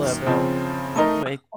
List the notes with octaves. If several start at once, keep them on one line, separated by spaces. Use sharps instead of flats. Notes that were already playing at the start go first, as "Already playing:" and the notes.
Already playing: F#2 D#3 A#3
C#3 F3 C4
A3 D#4 A#4 D#5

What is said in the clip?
Buffalo Bill. 'Cause I